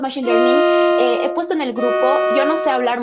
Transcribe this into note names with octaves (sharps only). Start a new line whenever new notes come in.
F4 D#5
F#4 D#5